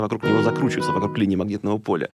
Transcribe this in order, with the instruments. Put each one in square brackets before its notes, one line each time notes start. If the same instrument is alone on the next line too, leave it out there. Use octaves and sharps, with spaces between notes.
[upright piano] D#3 F#3 B3 D#4 [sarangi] A#4
[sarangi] B4